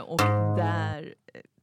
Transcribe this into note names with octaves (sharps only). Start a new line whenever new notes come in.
G#2